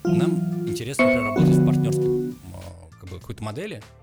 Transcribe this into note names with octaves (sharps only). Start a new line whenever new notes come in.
E3 F#3 F4
B3 C5 E5 C#6 C#7
D3 F3 B3 F#4